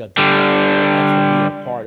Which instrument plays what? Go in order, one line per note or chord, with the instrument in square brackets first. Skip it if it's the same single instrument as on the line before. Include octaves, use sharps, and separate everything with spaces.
[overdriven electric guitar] D3 G3